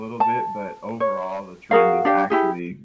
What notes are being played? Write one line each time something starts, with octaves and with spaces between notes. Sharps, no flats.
A5
C#5
F#4 G#4 A#4 F5
D4 G4 F5
E4 G4 G#4